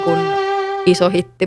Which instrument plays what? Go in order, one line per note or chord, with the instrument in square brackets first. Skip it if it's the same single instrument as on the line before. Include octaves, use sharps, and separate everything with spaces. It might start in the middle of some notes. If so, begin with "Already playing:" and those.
Already playing: [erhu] G4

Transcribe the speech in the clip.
kuin iso hitti